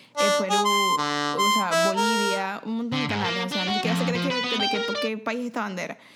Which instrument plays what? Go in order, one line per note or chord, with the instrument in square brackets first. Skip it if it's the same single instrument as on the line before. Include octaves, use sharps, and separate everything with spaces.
[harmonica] D4
G#4
C6
D3
C6
E4
A#4
[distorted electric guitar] D3
G#2
A#3
D4
F#4
F2
F3
B4
B3
G5
A#4
D5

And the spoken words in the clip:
eh, Perú, o sea, Bolivia, un montón de canales, o sea, ni siquiera sé de qué, de qué, qué país es esta bandera.